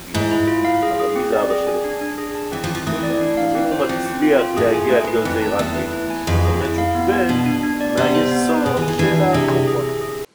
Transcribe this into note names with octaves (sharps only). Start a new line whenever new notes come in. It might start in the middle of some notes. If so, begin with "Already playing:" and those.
G#2 E4
E4
F4
F5
G#4
G#4
C4
D5
G#4
G#5
D4
D4
G#4
A5
E3 C4
F3
C4
F3
E3 A3
D5
D4
F5
C4
C5
F3 C4
C4
F4
F4
A2 G#4
G#5
A3
B4
F2 C4
A5
E2 A3
B4
E4
G#5
F2 G#4
G#4
E4
F5
B3
B3
B2 D4
D4
D4
D5
C3 B3
C5
B3
B4
B2 G#4
E3
G#5
E3
E3 D4
D4
C3 G#4
G#4
G#4
G#4
G#4